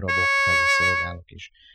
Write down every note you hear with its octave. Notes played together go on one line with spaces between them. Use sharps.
C#5